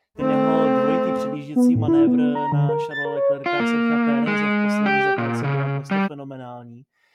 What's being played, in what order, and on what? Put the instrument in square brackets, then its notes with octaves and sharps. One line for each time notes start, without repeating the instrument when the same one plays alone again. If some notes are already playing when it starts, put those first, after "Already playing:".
[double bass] A3 C4
[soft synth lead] B3
A2
E4
B3
A#5
D3
A#4
A6
A#4
C#5
[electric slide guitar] F4
A#3
G#3
G4
A#2
C#3
G3